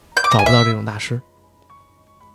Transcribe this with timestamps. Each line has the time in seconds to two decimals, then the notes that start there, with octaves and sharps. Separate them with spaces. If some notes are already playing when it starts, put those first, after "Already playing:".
0.17 G6
0.24 D6
0.31 A#5
0.39 G#5
0.46 E5